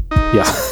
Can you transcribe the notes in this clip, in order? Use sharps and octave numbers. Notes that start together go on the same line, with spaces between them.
D#4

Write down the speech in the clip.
Yeah,